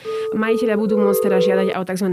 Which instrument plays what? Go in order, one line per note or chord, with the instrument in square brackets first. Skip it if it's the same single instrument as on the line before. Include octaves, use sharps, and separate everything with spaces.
[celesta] A4
A4
C5
B4
A4
G4
A4
B4
G4
A4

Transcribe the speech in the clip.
Majiteľia budú môcť teda žiadať o tzv.